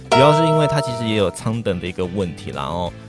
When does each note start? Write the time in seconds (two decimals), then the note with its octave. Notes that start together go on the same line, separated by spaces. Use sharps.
0.12 A#4 E5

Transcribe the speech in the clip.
主要是因为它其实也有舱等的一个问题啦哦。